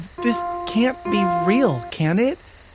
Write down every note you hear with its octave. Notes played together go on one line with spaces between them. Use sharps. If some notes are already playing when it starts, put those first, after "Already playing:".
F4
F4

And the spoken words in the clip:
This can't be real, can it?